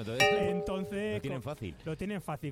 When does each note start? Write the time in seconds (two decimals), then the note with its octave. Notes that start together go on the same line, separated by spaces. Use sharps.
0.20 G#4 D5 G5 A#6 D7 E7